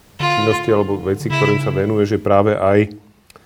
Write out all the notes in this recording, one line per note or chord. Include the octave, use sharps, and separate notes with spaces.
D3 F4
C#3 E4